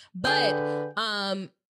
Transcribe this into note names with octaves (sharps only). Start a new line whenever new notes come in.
D3 G#4 B4 G5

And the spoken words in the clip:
But, um,